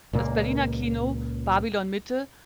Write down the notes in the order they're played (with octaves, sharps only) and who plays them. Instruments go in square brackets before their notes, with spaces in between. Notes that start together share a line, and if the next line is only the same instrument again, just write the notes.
[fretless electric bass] C#2 A#2 A#3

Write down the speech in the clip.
Das Berliner Kino Babylon Mitte